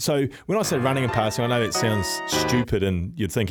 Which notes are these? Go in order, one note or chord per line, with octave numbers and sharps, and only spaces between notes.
G1 F4
G3 A3 D#5 A5 A#6
D5
F#3 D4 E4 D#5 F#5 A#5 D#6
D#2 G#2 F#4 G4 A#4 D#5 B5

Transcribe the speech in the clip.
So when I say running and passing, I know that sounds stupid, and you'd think